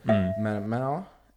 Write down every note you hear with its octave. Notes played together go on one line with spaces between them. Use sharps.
E5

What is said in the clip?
Mm. Men, men ja,